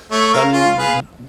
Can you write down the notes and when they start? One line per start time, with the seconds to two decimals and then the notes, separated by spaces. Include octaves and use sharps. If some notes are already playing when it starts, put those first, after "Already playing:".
0.12 A3 C#5
0.33 A#4 F5
0.52 C#4 F4
0.78 G#4 B4 F5